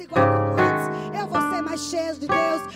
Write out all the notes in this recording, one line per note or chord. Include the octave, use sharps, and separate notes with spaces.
G#2 C#3 G4
D#3 G#3 A3 F#4
D4
G4 C#5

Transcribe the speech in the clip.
igual como antes, eu vou ser mais cheio de Deus,